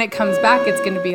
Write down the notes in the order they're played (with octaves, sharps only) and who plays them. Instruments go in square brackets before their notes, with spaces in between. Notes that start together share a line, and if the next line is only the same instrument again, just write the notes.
[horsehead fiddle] C#5